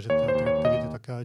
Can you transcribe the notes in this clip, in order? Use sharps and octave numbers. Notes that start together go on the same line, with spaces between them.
D#2 C#5
C5
D#2
C#5
D#2
D#5